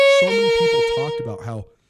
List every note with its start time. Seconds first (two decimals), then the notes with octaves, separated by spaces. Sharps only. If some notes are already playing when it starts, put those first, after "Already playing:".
Already playing: C#5
0.30 A#4